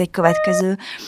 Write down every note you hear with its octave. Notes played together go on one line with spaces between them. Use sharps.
D#5